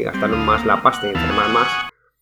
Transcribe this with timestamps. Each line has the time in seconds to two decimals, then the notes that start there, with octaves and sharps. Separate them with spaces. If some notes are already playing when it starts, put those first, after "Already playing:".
0.14 G3 C4
0.32 D2 F5 D#6
0.57 A#3
0.93 F#5
1.15 D#2 E3 B3 F5 A5 E6
1.30 F#5 G#5 C#6 D#6